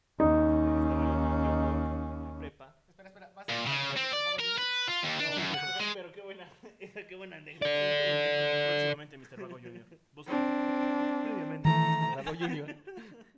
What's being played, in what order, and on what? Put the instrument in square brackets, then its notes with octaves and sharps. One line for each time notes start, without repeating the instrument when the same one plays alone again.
[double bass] D#2 C#4 [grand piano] D#4
[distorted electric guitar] A#2
C#3
C4
D5
A#4
B4
F4
D#2
D4
F#2
F#5
G#3
[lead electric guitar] A4 D5
[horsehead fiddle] C4 D4
[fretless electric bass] D#3 E3 [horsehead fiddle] A3 A#5